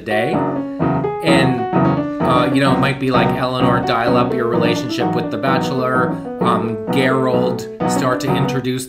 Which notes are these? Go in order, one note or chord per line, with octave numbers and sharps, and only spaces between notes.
F#4
F#1 F#2 C#3 F#3 D4
C#4
F#1 E2 C#3 F#3
G#4
F#1 E2 C#3 F#3 E4
F#4
F#4
F#1 E2 C#3 F#3 E4
C#4
D4
F#1 E2 C#3 F#3 E4
D4
C#4
C#2 B2 F#3
C#2 B2 F#3
C#2 B2 F#3 C#4
F#4
C#2 B2 F#3 C#4
A3
A1 G#2 F#3 B3
D4
D4
E4
A1 G#2 F#3 F#4
D4
A1 G#2 F#3 B3
B3
A3
A1 G#2 F#3 B3
C#4
B3
B1 B2 F#3 A3
A3
B1 B2 F#3 B3
A3
B1 B2 F#3
B1 B2 F#3 B3
C#4
D4
D2 C#3 F#3
B3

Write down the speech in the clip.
day. And uh, you know, it might be like Eleanor, dial up your relationship with the Bachelor. Um, Gerald, start to introduce